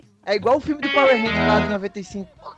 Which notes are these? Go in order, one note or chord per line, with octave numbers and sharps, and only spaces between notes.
C#4
A4
E2 G#3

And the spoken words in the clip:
É igual o filme do Power Ranger lá de 95.